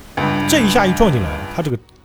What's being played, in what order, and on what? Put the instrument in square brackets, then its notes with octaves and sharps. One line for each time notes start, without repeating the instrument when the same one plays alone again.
[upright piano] C#2 G2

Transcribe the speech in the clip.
这一下一撞进来，他这个